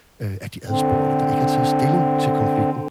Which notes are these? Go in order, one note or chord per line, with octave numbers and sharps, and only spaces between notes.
D3 C4